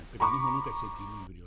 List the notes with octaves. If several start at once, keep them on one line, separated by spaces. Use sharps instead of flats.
A#5 B5 C#6 D6